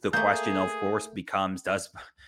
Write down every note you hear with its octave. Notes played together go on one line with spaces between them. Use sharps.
A3 A#3 G#4 G6